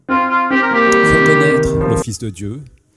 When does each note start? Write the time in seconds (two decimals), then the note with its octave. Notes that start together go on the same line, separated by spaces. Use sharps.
0.09 C4 F4
0.30 F4
0.50 C4 G4
0.62 A#4
0.71 A#3 G4
0.87 G3
1.03 D#3
1.18 C3
1.34 D#3
1.49 C3
1.64 D#3
1.76 G3
1.81 F3